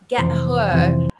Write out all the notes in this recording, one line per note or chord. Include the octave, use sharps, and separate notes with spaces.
F2 C3 E3 C5
F2 C3 E3 C5